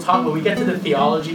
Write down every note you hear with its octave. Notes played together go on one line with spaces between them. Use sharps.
B3
G3
F3
G3 B3
A3